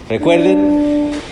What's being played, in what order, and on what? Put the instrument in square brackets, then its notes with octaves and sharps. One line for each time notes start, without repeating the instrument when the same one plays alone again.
[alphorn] D4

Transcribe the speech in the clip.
Recuerden